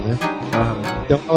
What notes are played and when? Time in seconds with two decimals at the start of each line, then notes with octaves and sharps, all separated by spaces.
0.21 F#3 D4 D#4 G4 G#4 D#5
0.52 C#3 A3 C#4 D4 A#4 B4
0.84 A2 F#3 C#4 F#5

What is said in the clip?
né? Aham. Então